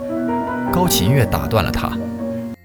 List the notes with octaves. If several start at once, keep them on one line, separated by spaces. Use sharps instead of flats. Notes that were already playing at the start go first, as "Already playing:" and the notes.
Already playing: B2 C#5
E4 E5
B3
A#4 A#5
B2
B4 B5
F#2 G4 G5
G4 G5
A#3
C#5
F#2
D5
A#2 F#4 F#5
D5
A#2
D5
A#3
D5
A#2 C#5